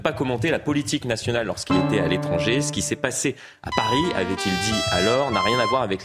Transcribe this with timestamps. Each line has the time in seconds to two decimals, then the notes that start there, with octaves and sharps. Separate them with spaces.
1.70 D3 C#4 D4 D5 C6 E6
3.72 B5
4.03 A#3
4.37 G4
4.72 E5
5.33 C6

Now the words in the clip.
pas commenter la politique nationale lorsqu'il était à l'étranger. Ce qui s'est passé à Paris, avait-il dit alors, n'a rien à voir avec